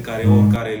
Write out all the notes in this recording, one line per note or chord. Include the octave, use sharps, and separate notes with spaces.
G#2